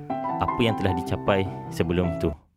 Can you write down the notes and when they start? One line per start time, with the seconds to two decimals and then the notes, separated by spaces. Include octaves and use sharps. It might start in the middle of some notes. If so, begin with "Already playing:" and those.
Already playing: D3
0.10 C4 E5 G5
0.24 B5
0.29 E3 F#5 A5
0.48 E3 A5 C6
0.68 C4 G5 B5
0.88 G3 F#5 A5
1.07 C2
1.26 C3 F#5 A5
1.45 C2
1.65 E3
1.84 E3
2.04 A1 E5